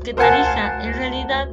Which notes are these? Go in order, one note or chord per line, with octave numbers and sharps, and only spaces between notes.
A#4 C5 F5 F#5 G#5 A5